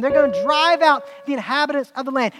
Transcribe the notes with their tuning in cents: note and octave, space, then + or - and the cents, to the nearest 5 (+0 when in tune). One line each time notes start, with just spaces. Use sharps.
C#5 +15